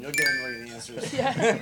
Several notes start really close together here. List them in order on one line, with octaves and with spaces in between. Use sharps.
D7 A6 C#7 G6